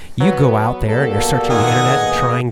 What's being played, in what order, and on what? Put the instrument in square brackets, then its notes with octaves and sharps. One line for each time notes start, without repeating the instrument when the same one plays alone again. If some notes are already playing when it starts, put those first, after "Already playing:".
[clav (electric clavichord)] F#3 [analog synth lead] B3
[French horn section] B2 G3 A#3 [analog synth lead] A4
[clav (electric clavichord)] A#2 D#3 [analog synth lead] A4 [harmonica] F#5 G#5 D#6
[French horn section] A#3 B3 G#4 [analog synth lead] D#5